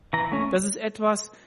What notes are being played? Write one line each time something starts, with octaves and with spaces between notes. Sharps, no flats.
E3 A#5
A3 C#4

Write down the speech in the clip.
Das ist etwas,